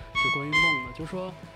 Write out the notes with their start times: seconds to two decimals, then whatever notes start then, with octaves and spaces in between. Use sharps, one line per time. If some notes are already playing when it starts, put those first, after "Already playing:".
0.16 C#6
0.54 C6